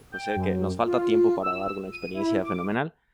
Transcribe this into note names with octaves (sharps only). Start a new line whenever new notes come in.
G5
F#2
F4
E6
D#7
E4
D6